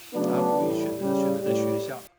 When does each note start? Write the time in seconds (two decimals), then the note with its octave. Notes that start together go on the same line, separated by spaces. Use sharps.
0.14 C#3 F#3 A3 B3 D4
0.57 A2 E3 G3
1.00 C#3 G3
1.42 A2 G3